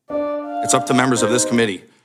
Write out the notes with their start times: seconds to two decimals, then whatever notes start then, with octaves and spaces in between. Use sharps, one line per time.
0.09 D4 D5
0.45 F5
1.16 D#4 C5
1.52 F4